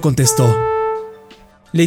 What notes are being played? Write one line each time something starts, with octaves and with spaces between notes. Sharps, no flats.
A4